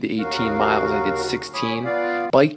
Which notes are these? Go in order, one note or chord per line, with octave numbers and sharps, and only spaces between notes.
D#2 C#3 F#4 A#4 F5
C#5 G#5 B5 D6 D#6
B3 F4 D5 F5